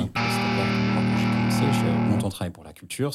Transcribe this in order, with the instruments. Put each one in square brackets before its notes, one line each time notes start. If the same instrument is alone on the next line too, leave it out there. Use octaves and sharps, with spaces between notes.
[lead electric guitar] A#2 G3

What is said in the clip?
Euh, c'est-à-dire que moi, quand j'ai commencé, j'ai longtemps travaillé pour la culture.